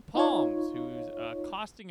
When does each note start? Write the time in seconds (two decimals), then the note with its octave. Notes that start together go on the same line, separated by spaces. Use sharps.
0.15 D#4 F4 C#5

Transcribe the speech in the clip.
Palms, who's uh, costing